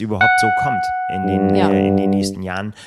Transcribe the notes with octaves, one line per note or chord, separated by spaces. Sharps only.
F#5
G2